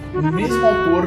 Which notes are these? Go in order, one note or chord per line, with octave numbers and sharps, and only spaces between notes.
F#4
D#4
F#4
D#4
F#4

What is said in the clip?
o mesmo autor